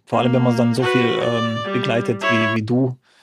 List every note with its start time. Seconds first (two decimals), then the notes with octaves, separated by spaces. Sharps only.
0.12 A#3
0.79 F#4 B4
1.22 D5
1.65 G3
2.21 E4 C#5